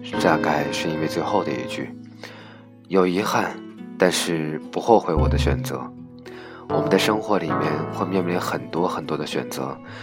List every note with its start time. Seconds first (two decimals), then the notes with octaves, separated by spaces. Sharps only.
0.13 E2 A#2 C#3 D#4 C5
5.17 D2 C3
6.70 G2 D3 A4 E5
7.48 A1 F#3 G#3